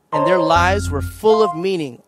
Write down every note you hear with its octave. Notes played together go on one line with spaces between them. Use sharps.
C5 C#5 D#5 A5 A#5 C6
G1 F2 F6
F5 C6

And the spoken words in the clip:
and their lives were full of meaning.